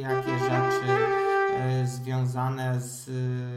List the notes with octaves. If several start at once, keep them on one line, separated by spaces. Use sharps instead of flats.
G4
E4
G4
E4
G4
G4
A4
G4